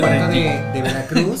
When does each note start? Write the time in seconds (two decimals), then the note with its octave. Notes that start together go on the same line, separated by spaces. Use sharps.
0.02 A2 E3 C4 E5
0.47 G5